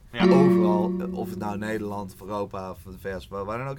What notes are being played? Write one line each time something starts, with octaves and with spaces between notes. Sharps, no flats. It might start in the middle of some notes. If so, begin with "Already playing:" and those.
F#3 A3 F4 F#4